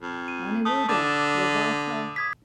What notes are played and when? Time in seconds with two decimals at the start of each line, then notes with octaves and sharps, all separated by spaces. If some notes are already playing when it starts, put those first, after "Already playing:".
0.02 F2
0.28 D#7
0.65 A3 D#6
0.89 D3 D6 E7
2.16 D#6 G#6 B6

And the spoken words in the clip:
Aniruddha, Revata,